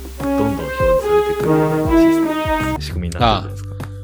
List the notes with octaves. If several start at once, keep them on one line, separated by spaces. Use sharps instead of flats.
C#4
C5
G#4
D#3
E4
D#4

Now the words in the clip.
どんどん表示されてくるような今仕組みになってるじゃないです